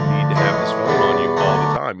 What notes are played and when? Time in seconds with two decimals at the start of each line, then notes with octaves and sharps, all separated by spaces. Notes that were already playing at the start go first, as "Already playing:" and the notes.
Already playing: D2 D3 F3
0.36 A2 E3 G#3 C#4 E4
0.86 E2 B2 G3 B3
1.37 D2 D3 F#3 A3